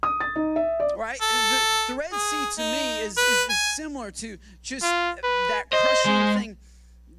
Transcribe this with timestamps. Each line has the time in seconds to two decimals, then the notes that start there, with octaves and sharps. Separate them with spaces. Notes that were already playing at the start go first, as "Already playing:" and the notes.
0.03 D#6
0.20 A6
0.36 D#4
0.56 E5
0.80 D5
1.21 A4
2.13 G#4
2.58 D#4
3.17 B4
3.49 G#5
4.82 F4
5.24 B4
5.73 C5 D#5
6.05 G#3